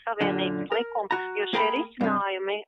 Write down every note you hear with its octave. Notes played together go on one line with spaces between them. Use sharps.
F#2 A#2 D3
A#4
F#4 A#5
A#3 G#4 A#4 G5 A#5 B5
G2 C3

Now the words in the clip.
savienības likumu, jo šie risinājumi